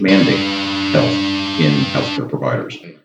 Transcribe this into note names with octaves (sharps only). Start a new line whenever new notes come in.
D4 B4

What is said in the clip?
mandate health in healthcare providers.